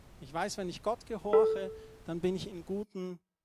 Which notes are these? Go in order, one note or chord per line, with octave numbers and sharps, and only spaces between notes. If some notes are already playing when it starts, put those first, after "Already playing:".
A4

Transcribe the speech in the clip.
Ich weiß, wenn ich Gott gehorche, dann bin ich in guten